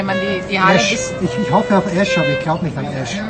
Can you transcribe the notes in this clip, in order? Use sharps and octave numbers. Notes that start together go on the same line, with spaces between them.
C#5
D5
C5
B4
C5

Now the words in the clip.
Ich meine, die, die Halle Ash. ist... Ich, ich hoffe auf Ash, aber ich glaube nicht an Ash.